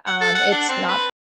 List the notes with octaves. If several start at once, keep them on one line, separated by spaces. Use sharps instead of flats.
F#5
A4
F#5
D4
C4
B4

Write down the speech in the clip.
um, it's not